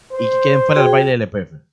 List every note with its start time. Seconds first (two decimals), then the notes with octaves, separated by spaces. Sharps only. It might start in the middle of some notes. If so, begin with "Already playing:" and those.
0.12 C5
0.76 F#4 G#4 G5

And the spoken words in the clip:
Y que queden fuera del baile del EPF.